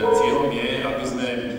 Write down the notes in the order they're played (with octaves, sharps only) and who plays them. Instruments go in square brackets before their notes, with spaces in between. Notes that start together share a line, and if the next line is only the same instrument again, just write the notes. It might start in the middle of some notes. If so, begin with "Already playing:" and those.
[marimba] A4 A#4 F#5 A#5 B5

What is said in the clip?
cieľom je, aby sme